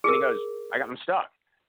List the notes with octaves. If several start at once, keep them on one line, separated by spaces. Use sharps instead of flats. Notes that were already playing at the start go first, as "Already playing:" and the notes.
G#4 A#4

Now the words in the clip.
And he goes, I got, I'm stuck.